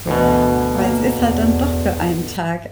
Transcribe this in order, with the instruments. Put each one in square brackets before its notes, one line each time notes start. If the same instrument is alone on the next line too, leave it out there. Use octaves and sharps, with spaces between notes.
[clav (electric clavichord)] D2 B2 [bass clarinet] E3
[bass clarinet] A#3
E2